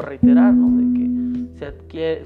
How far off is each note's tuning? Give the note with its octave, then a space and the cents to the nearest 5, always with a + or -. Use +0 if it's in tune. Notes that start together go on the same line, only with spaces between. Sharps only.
B3 +0